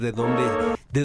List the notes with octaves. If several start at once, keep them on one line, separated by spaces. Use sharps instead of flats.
A#3 D#4 A4 C#5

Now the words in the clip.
de dónde, de